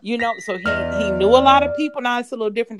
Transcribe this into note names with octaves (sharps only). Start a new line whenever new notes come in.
A#6 B6
E2 D5 D#5 F6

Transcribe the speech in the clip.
you know so he he knew a lot of people now it's a little different